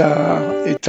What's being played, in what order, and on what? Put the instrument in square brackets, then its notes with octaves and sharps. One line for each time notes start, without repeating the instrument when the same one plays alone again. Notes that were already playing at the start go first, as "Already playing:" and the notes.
Already playing: [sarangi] D4 [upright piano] G4
[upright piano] G4
G4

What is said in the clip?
ה, את